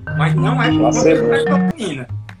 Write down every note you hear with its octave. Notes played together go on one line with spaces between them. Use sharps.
D#3
C4
D#4
C5
A#4
F#3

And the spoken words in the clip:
mas não é por conta da betalanina.